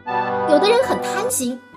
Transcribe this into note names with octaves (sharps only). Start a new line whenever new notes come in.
B2 G3 B3 A5
B2 G3 B3 B5